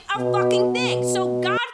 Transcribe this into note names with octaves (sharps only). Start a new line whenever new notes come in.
B2
B2